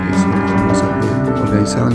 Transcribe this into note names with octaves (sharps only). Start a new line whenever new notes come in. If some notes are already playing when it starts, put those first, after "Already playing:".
Already playing: F#2
G3
F#2
G3
D4
C3
C3
A4
G2
D4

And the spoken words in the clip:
que hacían las famosas organizaban